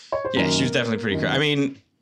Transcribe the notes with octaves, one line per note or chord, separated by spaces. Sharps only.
C#5
C5
F#2 D#3 A#3 A#4
F#2 D#3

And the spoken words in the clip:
Yeah, she was definitely pretty crazy. I mean,